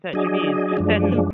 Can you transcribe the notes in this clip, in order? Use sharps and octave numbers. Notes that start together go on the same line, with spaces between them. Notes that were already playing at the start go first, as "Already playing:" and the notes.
F#3 D4 G#4 D#5
F#2 F3 G#3 D4